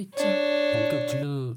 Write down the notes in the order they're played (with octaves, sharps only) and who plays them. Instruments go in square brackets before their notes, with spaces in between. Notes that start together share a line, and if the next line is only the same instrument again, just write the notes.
[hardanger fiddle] D4 C#5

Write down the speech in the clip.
있죠. 원격 진료